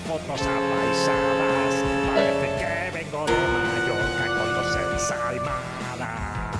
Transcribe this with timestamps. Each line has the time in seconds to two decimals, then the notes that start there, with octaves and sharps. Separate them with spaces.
0.33 C#3 A4 C5
2.16 C#5 D5 E5
3.27 E2 F3 A#4 F#5
4.28 D5